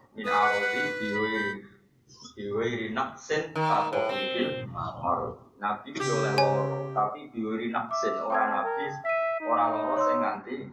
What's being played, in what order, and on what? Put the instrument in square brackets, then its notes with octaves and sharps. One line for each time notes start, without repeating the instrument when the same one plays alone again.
[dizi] B4 [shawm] D#6
[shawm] F#5
B5
[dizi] G6
[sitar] D#3
D#3
A2
C4
[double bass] C#3 [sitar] G4
[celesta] C#5 [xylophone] G#5
[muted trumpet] E5 [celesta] D6
[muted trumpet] C4 [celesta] G5 A5 G#6
[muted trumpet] A#4
[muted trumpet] E5 [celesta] B6 D#7
[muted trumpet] D#4
[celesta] C#5 C6 E6